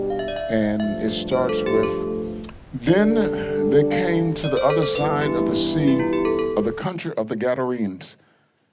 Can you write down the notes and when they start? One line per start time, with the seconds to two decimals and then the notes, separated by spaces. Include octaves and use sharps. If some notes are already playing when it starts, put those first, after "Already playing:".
Already playing: B2 G3 D4 G4
0.10 F5
0.19 E5
0.28 D5
0.36 E5
0.80 G2 F3 A3 E5
1.31 C5
1.49 A4
1.66 G4
1.83 A4
2.87 D3 G3 D4 A4 D5
3.92 F5
4.44 D5
4.57 C5
4.70 A4
4.83 A4
4.95 G2 E3 B3 E4 B4
5.21 G4
5.88 G4
5.99 F4
6.13 G4
6.25 A4
6.39 A4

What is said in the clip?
And it starts with Then they came to the other side of the sea of the country of the Gadarenes.